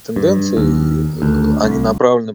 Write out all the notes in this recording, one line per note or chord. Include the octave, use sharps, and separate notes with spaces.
G2
D#2
D2
C2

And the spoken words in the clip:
тенденции, э, они направлены